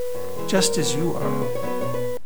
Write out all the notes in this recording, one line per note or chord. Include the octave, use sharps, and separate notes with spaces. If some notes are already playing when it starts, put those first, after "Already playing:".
Already playing: B4
F#2
E3 G#3
G#2 A#4
E3 B3
F#2
C#3 G#3 B3
B2 B4
C#5
F#3 B3 B4
B2 C#5
B4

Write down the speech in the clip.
just as you are.